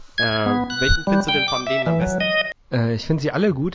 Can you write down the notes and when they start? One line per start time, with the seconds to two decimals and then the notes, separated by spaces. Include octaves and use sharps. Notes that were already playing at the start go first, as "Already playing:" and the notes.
0.18 G#6
0.46 B3
0.70 F#6
1.07 G3
1.29 G5
1.48 D6
1.67 E5
1.86 E3
2.01 F#3
2.20 D#5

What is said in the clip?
Äh, welchen findest du denn von denen am besten? Äh, ich finde sie alle gut.